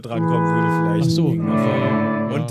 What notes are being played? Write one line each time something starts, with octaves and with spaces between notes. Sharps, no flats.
E3 A#3 G#4 B4
A2 D3 E4 D5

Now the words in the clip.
drankommen würde, vielleicht Ach so, in irgendeiner Form. nee, ja. Und